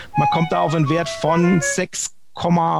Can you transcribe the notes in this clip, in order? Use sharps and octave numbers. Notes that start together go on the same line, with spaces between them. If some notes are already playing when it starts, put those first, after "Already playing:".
G#5
F#5
D#5
D#6
C#6
E5
B4
F4
C#5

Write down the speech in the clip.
man kommt da auf einen Wert von 6,